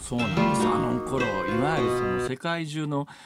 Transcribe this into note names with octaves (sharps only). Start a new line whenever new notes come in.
A#4 E5 F5 G5
G3 A3 F4
A#3 D#4 F#4
B4 C5
F4 F#4
B2 D#5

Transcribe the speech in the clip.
そうなんです。あの頃いわゆるその世界中の